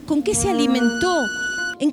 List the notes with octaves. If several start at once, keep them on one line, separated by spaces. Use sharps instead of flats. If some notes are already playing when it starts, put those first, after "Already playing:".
A#3
F#6